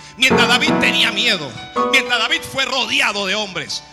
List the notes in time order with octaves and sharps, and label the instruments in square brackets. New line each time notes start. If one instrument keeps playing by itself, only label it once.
[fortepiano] C#3 F3 F#3 A3 A#3
B2 E3 F#3 E4
B3 C#6 D#6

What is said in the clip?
Mientras David tenía miedo. Mientras David fue rodeado de hombres.